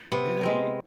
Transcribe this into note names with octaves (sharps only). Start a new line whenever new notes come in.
C3 B3
G#3 C4 A#4